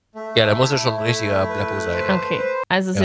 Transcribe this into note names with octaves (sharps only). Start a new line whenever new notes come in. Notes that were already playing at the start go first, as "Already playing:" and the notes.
A3
E4
A3
B4
C5
C5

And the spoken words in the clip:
Ja, da muss ja schon ein richtiger Bleppo sein, ja. Okay. Also ist Ja.